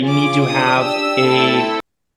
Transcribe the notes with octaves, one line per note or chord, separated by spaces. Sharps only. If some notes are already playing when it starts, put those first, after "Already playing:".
Already playing: C#4 F4 G#4
D6
D4 G4 D#6
E6
A3 C4 E4 A4